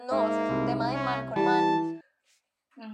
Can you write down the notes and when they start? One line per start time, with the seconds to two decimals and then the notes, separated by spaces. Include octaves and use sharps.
0.11 G#2 A#3 E5
0.49 C2
0.93 C#4
1.36 E3 G3 A5